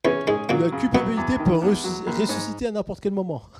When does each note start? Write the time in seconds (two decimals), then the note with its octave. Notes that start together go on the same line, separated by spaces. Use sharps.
0.05 E2 E3 C#4
0.27 G#2 G#3 G#4
0.49 A#2 F#3 A#3
0.72 C#3
0.94 B2 F#3 B3
1.17 E2
1.39 D#3
1.61 E2
1.84 F#3
2.06 A#1
2.29 G#2